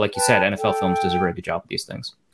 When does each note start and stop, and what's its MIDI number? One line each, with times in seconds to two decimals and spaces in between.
0.15 0.42 71
0.15 0.42 79
0.15 0.42 81
0.58 1.27 69
0.58 1.27 79